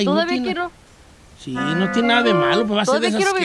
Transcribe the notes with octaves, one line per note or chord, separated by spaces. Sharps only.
F3 G3 B3
C#4 F5
F4 D5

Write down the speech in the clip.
Y no Todavía tiene- quiero, Sí, no tiene nada de malo, pues va a ser de todavía esas quiero que